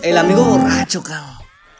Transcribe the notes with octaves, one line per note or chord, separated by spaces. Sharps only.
F3 A3 D4 G#4 D5
F2 C3 F3 A3 C4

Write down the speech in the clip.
El amigo borracho, cabrón.